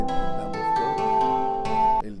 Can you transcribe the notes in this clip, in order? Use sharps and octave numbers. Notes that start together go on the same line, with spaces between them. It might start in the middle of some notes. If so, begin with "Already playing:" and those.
Already playing: E3 C4
E4
A4
G4
A3
C4
A3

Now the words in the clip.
entendamos todos. El